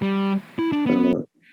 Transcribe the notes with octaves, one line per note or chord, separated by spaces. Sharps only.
G3
E4
D4
B3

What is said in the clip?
uh,